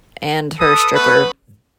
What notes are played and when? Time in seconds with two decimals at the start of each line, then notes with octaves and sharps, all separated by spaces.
0.59 A4 B4 D#6
0.94 A3 B3 B4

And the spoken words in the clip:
and her stripper